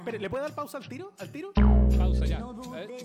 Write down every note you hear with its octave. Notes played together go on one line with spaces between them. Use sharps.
B1 G#3